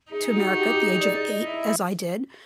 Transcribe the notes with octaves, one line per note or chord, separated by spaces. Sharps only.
D#4 G#4
F#4
G4
G#4
D5
D#5
E4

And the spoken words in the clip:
to America at the age of eight, as I did